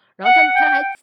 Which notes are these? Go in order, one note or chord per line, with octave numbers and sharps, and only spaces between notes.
F#5
G5